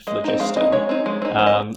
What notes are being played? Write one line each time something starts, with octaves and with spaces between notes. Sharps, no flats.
G#3 D#5
C4 D#4
G#3 F5
C4 D#4 D#5
G#3 C#5
C4 D#4
G#3
C4 D#4
G#3 C5
D#5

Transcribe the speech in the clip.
phlogiston. Um,